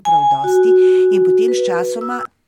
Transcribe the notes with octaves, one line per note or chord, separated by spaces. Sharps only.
G#5
F#4
B4
E6